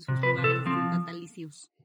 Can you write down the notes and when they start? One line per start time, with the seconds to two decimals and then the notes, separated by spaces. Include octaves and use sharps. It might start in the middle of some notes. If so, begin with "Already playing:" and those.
0.08 C3
0.23 B4
0.38 C3
0.44 A4
0.66 F3 C4